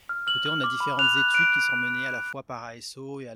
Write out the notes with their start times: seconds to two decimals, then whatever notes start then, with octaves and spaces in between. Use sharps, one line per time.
0.09 F6
0.27 F6 F#7
0.46 F6
0.64 D6
0.80 B5
0.99 F#6 F7
1.17 F#6
1.34 F#6 D7